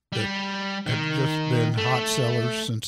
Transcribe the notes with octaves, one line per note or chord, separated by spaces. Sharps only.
G3
D#3
A3